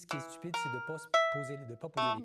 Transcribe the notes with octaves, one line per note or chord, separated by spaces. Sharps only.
E3
A#4
E5
A3